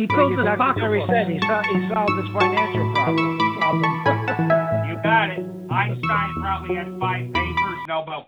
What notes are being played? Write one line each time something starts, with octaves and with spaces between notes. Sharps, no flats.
G#2 B5 D6
F#3
G#2
F#3
G#2 A5 C#6
A5 C#6
F#3
G#2 C#6 E6
F#3 A5 C#6
B5 D6
A2
B5 D6
E3
C#6 E6
A2 B5 D6
B5 D6
E3
A5 C#6
A2 G#5 B5
F#5 A5
E3
E5 G#5
A2
E3
F#3
B2
E2 C#6 E6
E2
F#3
B2
E2 B5 D6
B5 D6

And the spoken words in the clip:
Like filled his Dr. Jerry pocketbook said, he, sol- he solved his financial problem. problem. You got it. Einstein probably had five papers, Nobel